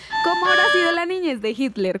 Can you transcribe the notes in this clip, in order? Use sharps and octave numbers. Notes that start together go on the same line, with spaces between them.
A5
D5 G#6